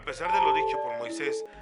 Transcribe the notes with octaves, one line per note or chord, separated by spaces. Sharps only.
C5
C5 A5
A#5
G4 A5
A4
D5
D5
E4
A4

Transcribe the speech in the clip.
pesar de lo dicho por Moisés,